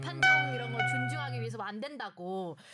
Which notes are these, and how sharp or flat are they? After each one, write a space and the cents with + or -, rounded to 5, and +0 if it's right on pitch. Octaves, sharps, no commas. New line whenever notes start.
F#5 +35
F#5 -5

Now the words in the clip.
판정 이런 걸 존중하기 위해서 뭐안 된다고.